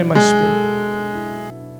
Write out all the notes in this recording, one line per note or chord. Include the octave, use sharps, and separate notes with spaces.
G#3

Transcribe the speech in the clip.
in my spirit.